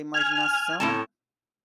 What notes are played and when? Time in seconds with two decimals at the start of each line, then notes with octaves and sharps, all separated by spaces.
0.14 G#5 F6
0.80 A2 C4 A5